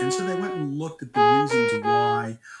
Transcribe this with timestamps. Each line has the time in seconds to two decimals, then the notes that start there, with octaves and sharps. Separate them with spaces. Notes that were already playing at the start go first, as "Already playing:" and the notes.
Already playing: F#4
1.16 G#4
1.51 A#4
1.85 G#4